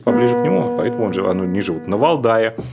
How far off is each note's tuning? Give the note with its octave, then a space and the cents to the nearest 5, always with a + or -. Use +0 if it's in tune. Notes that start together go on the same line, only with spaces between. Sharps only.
B3 -35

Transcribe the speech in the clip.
поближе к нему. Поэтому он, они живут на Валдае,